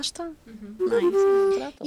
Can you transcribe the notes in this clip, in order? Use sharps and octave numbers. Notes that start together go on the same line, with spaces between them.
F#4
A#4
F4
G4